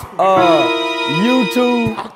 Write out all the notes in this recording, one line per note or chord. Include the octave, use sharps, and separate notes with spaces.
E4 F4 A#4 B5 D#6